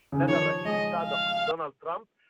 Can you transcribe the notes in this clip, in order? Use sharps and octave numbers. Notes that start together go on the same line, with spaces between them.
C#3
D#3
F3 C#5
G#3 D#5
F5